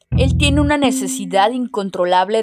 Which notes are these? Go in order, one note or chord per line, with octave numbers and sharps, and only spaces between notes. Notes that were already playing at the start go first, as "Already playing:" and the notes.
B1 E2
C4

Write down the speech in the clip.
él tiene una necesidad incontrolable